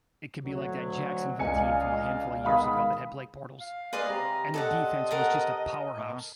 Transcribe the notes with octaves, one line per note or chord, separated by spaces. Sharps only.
D2 F#3
C#2 D5 D#5 F5 G#5 C#7
D#3 G#3 B3 F5 B5 D#6
F5
G#3 B4 D5 D#5 F5
C3 A#5
A4 D5 D#5 F#5
A4 A#4 F#5